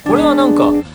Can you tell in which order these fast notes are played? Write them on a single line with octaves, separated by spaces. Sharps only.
D4 G#3 B3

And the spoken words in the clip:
これはなんか